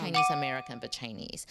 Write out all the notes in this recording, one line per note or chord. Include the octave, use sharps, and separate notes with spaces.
F#5 D6 D#7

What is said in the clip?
Chinese American, but Chinese.